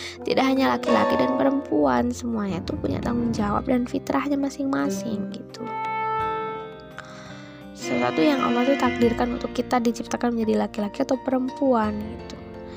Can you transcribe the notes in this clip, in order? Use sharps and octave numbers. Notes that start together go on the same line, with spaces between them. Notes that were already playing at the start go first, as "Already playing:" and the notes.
B3
D#4 C#5 A5
G2 B2
D1 E2 G2
G#1 E2 A2
C2 G#3
B2 D#3
F2 D3
G3
A4
B3 F4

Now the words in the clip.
Tidak hanya laki-laki dan perempuan semuanya itu punya tanggung jawab dan fitrahnya masing-masing gitu. Sesuatu yang Allah tuh takdirkan untuk kita diciptakan menjadi laki-laki atau perempuan gitu.